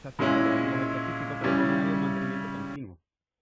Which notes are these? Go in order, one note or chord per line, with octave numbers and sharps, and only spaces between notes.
A#2 G#3 C#4 E4
C#3 G3 C#4 E4